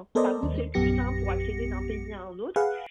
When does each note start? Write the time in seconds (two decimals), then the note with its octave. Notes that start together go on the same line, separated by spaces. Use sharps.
0.15 B3 A4 A#4 C5 D5 D#5
0.43 D#2
0.74 A#1 F#2 B3 G4 A#6 C#7
2.56 G#4 B4 F5 F#5